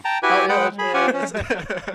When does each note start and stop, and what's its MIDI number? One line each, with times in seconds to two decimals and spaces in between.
0.05 0.18 79
0.05 0.18 81
0.05 0.18 82
0.23 0.46 64
0.23 0.46 66
0.23 0.46 67
0.23 0.46 71
0.23 0.46 80
0.49 0.67 56
0.49 0.67 71
0.49 0.67 78
0.49 0.67 79
0.79 0.92 68
0.79 0.92 83
0.94 1.06 61
0.94 1.06 65
0.94 1.06 67
0.94 1.06 78
0.94 1.06 80
1.13 1.26 61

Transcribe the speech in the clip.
Ja, eh, eh, så,